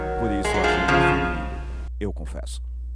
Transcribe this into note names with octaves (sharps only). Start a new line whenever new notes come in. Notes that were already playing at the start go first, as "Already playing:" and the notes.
Already playing: D#3 F#3
G#3
F#3
F3 G#3
C#3 F3